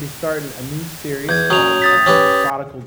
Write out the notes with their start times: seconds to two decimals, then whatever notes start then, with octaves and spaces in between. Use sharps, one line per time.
1.29 E2 G6 G#6
1.50 F#3 C#4 D#6 F7
1.82 D#6 A6 B6
2.06 C#4 G4 B4